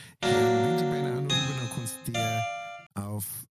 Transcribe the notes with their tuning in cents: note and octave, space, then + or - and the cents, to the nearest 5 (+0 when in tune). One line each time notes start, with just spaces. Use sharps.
F#3 +0 A#3 +0 D4 +0
C4 +0 G#5 +10 D#6 +0
D5 +15 F5 -10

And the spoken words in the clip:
Herrn Winkelbeiner auch noch rüber, dann kannst der auf